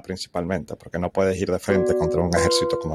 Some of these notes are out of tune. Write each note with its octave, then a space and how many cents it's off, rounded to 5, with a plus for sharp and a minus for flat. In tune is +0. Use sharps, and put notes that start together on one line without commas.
B3 +0 F#4 +10 D5 +0
F4 -25 B4 +0 C6 -15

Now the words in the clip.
principalmente, porque no puedes ir de frente contra un ejército como